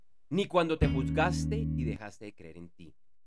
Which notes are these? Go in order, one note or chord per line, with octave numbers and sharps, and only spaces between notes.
D#2 C#4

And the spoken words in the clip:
ni cuando te juzgaste y dejaste de creer en ti.